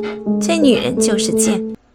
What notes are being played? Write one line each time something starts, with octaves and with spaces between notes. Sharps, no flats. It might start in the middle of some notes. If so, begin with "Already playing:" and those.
Already playing: A3 G#4
G#3
B4
A3
A3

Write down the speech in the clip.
这女人就是贱，